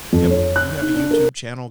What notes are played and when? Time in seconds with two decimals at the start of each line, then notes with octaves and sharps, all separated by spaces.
0.13 F2
0.31 C#5
0.56 F#6
0.81 D#4
0.94 D4
1.11 A#4